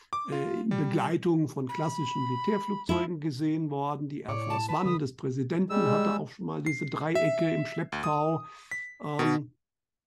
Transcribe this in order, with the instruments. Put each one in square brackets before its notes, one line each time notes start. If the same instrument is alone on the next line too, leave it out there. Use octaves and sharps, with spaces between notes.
[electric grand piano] D6
F4
G3
[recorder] B5
[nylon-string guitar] E4 F4
[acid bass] A2 [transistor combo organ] C#5 D5
[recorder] A5
[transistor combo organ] B4 [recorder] A5
[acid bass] D3 [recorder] D#6
[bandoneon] G3 E6 [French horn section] G#3
[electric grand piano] C7
E5
D2
D#6
B6
B2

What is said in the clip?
in Begleitung von klassischen Militärflugzeugen gesehen worden. Die Air Force One des Präsidenten hatte auch schon mal diese Dreiecke im Schlepptau. Ähm,